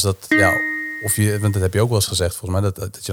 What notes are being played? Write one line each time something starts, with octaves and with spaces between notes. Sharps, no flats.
D#4 A#6 C7